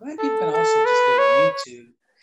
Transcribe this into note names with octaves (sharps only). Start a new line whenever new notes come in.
A4
A4
B4
C#5